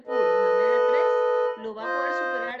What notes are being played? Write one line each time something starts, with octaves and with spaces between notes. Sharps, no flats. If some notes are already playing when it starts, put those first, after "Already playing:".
A4 B4 D#5
F4 C5 D#5